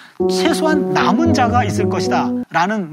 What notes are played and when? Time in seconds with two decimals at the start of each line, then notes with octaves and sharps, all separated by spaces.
0.20 F#3
0.46 F#3
0.72 F#3
0.99 B3
1.25 G#2
1.51 G#2
1.78 F#3
2.04 B3